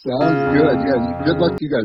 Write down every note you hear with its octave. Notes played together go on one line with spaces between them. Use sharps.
C#3 F4
F2
F2
F2
C#3
F#3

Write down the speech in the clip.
Sounds good. Yeah, you, good luck to you guys.